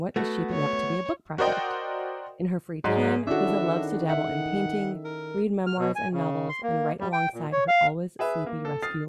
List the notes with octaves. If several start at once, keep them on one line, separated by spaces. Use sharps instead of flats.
A3 B3 F#4
C#5
F#4 A#4 C5 D5 D#5 G5
G#2 F#3 G#4 D5
D#3 C#4 D4 E4 F#4 A4 E5
E5 F#5
A#4
F6
B2
G#5
C#3
C6
A#3
G3
G5
A#2
C#5
F5
G#4 B4 E5
A#3
A4
D#6 F6 A6 C7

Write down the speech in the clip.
what is shaping up to be a book project. In her free time, Fiza loves to dabble in painting, read memoirs and novels, and write alongside her always sleepy rescue